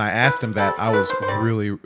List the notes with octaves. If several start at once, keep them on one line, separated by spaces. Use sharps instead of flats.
E3 B4
G3 C4 A4
A4
E3 B4
C5
C5
G3 C4 D5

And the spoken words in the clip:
I asked him that, I was really